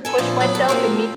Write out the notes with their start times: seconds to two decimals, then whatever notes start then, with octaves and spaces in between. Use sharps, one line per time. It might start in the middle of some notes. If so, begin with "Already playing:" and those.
0.05 B3 A4 G#5
0.18 A#2 D3 F3 E4
0.41 F#3 B3 B5
0.55 A4
0.69 C3 F3 A#3 C4